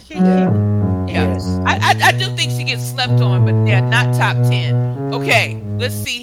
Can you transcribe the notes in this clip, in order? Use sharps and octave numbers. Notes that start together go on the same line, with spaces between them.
F#3
G#2
F#2
F#2
F#2
A2
B2
B2
B2
A2
B2
B2
B2
C#3
A2
G#2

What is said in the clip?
she, Yeah. Yeah. Yes. I, I, I do think she gets slept on, but yeah, not top ten. Okay, let's see